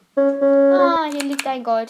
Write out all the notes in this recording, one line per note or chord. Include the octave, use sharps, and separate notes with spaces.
C#4
C#4
C#4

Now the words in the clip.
Ah, hier liegt ein Gold.